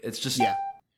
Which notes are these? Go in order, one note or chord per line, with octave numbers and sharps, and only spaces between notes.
G5